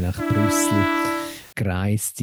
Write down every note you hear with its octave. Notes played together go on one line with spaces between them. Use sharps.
D4 E4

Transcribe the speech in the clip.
nach Brüssel gereist